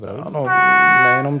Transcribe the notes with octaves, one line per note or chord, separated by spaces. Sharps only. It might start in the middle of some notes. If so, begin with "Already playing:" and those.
F#4